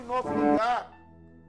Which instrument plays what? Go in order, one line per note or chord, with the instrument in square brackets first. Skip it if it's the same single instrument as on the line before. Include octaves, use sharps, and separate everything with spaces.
[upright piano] A1 G#2 G#3 [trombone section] D3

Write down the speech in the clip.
em nosso lugar